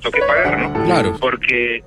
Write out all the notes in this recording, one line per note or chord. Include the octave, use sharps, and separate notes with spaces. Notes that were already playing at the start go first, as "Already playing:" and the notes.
B4
C#5
D5
E5
D2 D3 G3 F#5
A2 G3 A4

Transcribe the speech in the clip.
toque pagar, ¿no? Claro. Porque